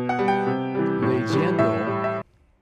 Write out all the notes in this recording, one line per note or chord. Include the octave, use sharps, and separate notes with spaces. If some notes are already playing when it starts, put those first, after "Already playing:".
Already playing: B2
F#5
G3
G5
C3
E3 G3
A2
E3 G3
A2 E5
G3
E5